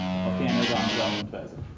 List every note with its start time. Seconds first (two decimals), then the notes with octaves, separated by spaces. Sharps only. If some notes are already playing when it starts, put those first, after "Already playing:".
Already playing: F#2
0.48 F#2
0.62 G2
0.75 G2
0.89 G#2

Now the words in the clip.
auf die eine oder andere Art und Weise